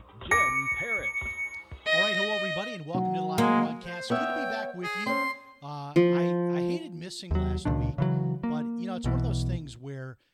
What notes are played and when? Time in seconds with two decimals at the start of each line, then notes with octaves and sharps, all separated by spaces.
0.31 D6 A#6 C#7
1.86 D#5 A#6
2.16 D#5
2.95 F#3
3.38 G#3 A#3
3.85 C5
4.10 B3 C#5 E5 G5
4.83 G#4
5.06 C4 C#4 C6
5.96 F3
7.31 D#2 F#3
7.65 C#2 A#2 D#3 D4
7.98 C#3 E3 F#3
8.43 A#3
9.04 B1 B2 E3